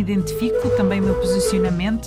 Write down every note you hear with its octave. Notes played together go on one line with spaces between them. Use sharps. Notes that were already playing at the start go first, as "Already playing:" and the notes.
A4
A4
B4
B4
A4
B4
B4
A4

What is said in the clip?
identifico, também o meu posicionamento